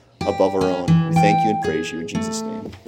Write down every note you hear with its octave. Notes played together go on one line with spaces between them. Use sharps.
G4
C#4
E3
G5
G#4
A3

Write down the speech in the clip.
above our own. We thank you and praise you in Jesus' name.